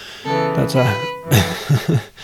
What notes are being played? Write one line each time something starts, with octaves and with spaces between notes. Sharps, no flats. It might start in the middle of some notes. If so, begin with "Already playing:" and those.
C#3 E3 B3 A4
B4
F#2 E3